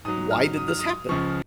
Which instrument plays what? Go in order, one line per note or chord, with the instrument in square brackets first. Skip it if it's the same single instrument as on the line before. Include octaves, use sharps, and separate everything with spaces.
[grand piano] G#2 F#3 D#6
F6
D#6
F6
D#6
C#2 C#3 F3 C#6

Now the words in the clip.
why did this happen?